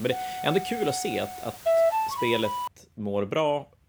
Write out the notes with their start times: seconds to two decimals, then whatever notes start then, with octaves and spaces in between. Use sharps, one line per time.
0.12 F#5
1.65 E5
1.91 A5
2.10 C#6
2.17 B5
2.44 B5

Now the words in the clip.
Men det är ändå kul att se att, att spelet mår bra,